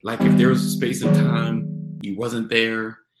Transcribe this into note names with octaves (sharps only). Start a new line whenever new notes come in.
D#3 G3 B3 D#4 G4
D#3 F#3 A#3 D#4 G#4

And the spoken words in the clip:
Like if there was a space and time you wasn't there,